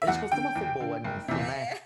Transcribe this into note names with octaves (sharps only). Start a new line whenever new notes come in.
E5
E2 F#5
D3 G5
E2
D3
F#1
E2 C3